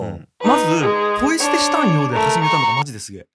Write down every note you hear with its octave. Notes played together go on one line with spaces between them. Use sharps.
D#4 B4
G#3 G#4
D4 C#5
A3 A#4
A#5 C#6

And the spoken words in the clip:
うんまず、ポイ捨てしたんようで始めたのがマジですげえ。